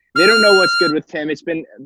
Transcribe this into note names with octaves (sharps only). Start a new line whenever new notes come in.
F6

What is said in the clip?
They don't know what's good with him. It's been